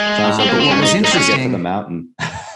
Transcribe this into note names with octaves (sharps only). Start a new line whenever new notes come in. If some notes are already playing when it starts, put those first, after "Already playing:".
Already playing: G#3
C4
A#3
C4
C#4
D#4
D#4
C4
C#4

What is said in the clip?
Sounds uh, like uh, but what was interesting the mountain.